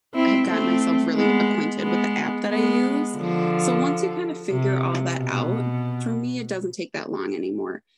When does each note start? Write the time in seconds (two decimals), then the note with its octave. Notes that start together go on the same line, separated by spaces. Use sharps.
0.14 C4 E4
0.48 A3 C4
1.15 G#3 B3
1.82 G#3 B3
2.50 G#3 B3
3.17 D3 F3
4.50 C3
5.17 B2